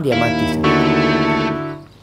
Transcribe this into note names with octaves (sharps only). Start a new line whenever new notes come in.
D#2 E4 F5
D3 A3 E4 F#4 C#6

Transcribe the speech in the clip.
dia mati sendiri.